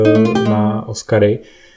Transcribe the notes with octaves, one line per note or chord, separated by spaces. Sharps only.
D#4
A3
F4
G4
G#3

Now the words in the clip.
na Oscary